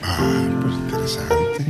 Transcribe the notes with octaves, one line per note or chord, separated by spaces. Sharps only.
C3 F3 A3 F4
A4
A#4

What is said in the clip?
Ah, pues interesante.